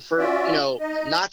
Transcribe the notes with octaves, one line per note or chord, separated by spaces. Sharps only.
C#4 F4 F#4 D5 E5
D#4 D#5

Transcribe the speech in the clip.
for you know, not